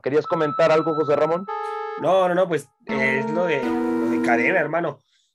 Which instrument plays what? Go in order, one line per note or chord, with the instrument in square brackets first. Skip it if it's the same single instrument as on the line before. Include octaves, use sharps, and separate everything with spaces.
[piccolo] E6
[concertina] G#4 A4
[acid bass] A3 [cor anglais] A#4
[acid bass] B3 [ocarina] E4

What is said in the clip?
¿Querías comentar algo, José Ramón? No, no, no, pues es lo de lo de cadena, hermano.